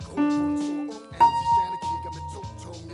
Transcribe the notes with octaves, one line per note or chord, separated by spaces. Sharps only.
D4
A#5